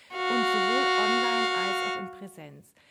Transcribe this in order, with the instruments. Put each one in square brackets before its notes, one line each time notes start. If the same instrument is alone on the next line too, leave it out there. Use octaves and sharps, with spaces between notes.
[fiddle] F#4 F5